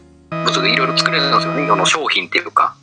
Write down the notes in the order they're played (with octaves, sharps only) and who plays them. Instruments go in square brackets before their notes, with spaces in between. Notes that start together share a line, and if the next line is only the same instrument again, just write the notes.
[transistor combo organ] E3 D#5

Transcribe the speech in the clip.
物でいろいろ作れるんですよね。あの商品っていうか。